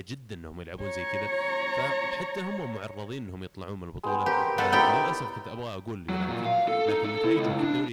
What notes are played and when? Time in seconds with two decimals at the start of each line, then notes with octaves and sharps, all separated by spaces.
0.82 C#5 A#5
4.03 G#3 B3 G5
4.26 G4 A#4 C5
4.58 B3 A4
4.72 D#4 E4 G4 C#5 D5 G5
6.09 F#3
6.29 A#2
6.45 F5
6.68 A4
6.88 D#4
7.04 A4
7.24 E4
7.37 C#2
7.60 D4